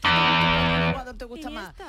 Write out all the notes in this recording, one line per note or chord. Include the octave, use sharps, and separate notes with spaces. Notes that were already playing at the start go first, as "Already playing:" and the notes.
E2